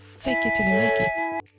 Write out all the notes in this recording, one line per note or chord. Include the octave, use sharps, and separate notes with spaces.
E4 E5 G#5
A4 C#5
E4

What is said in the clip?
fake it till you make it,